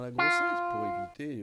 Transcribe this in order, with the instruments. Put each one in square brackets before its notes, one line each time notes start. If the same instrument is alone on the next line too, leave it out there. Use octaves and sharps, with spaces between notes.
[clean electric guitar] F4